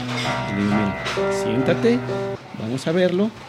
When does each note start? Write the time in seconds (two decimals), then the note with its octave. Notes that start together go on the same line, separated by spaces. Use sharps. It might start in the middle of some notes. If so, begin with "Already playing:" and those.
Already playing: B2
0.25 C2
0.71 C2
1.17 G3
1.63 B2
2.09 G3